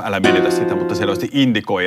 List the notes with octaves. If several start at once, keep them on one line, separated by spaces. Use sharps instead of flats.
F3 C4 D#4 F#4